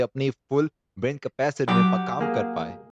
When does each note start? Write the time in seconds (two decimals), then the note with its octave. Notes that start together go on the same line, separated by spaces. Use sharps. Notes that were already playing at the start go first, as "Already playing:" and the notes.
1.68 F#3 G4
2.21 A#3 G#4